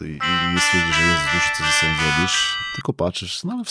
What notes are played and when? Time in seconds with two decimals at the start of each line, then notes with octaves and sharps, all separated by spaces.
0.21 C4 E6 B6 F#7
0.57 D4
0.92 E4 G6 B6 E7
1.26 D4
1.62 D4 D6 G6 D7 G7
1.98 B3
2.34 G6 B6 F#7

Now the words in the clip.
i, nie stwierdzisz, że Jezus, muszę coś ze sobą zrobić, tylko patrzysz, no ale w